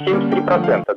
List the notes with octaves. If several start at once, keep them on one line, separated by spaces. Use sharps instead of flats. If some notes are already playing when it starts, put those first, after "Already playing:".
Already playing: D3 F#5
G3 A#3 C#4
D3 G5
F3 A3 F#5
F5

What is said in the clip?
73%.